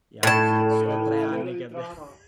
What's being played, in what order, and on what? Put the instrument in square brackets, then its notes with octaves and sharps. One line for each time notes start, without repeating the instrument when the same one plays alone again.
[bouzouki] A2 A5